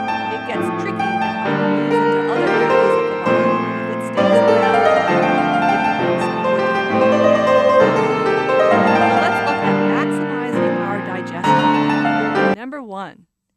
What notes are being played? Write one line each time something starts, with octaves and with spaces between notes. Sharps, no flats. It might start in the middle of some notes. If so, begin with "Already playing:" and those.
Already playing: A2 A3 C4 G5
A5
A2 F3 A3
G5
A5
D3 G3 A#3
A#4
D#3 A#3 F4
G4
A4
A#4
C5
A#2 F3 A3 C4 C5
A2 G3 C4 D5
A#4
A4
G5
F5
D#5
F5
D3 F3 A3 C4 A5
G5
F5
F5
A5
G5
A5
C3 F3 A3 C4
A5
C5
G4
G4
A2 A3 C4
C5
D5
D#5
D5
C5
C5
C5
C3 D#3 A#3 A4
A4
A4
G4
A4
C5
D#5
A2 G3 A#3 F5
A5
G5
F5
F5
A5
A5
D3 G3 A#3
A#2 F3 C4
D3 A3 C4 A#5
A#5
A5
A5
F5
A4
D#3 G3 C4 G4